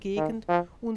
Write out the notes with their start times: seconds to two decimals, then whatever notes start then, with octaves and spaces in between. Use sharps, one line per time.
0.17 D#3
0.49 F3